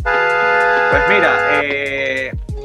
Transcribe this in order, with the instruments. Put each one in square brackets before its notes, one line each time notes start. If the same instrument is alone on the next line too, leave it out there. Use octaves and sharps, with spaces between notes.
[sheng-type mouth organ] G#4 B4 F5 A5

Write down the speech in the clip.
Pues mira, eh,